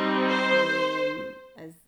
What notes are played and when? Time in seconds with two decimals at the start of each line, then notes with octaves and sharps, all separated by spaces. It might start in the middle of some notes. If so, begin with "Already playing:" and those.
Already playing: G3 C4 D#4
0.29 C5